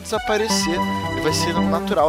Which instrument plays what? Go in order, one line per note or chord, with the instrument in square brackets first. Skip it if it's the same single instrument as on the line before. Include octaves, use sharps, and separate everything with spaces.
[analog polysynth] F#5
G5
A5
G3 B5
G2
E3
G2
G3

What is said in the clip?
desaparecer, ele vai ser o natural,